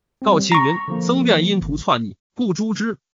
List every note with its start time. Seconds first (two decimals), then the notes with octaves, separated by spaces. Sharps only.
0.22 G3 C4
0.52 A#5 C#6 A#6
0.88 D3 F3 A#3
1.62 G#1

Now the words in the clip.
告其云：僧辩因图篡逆，故诛之。